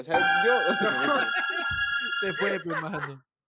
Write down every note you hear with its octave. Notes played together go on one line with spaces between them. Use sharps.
G5 F6 G#6